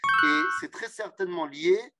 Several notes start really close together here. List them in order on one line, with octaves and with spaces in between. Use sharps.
C#6 G6 E6 F#6